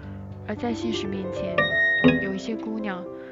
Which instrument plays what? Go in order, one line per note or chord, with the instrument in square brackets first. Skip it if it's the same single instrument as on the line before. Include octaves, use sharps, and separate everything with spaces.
[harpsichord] D5 [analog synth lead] A#6
[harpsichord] E2 G#5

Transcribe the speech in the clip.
而在现实面前，有一些姑娘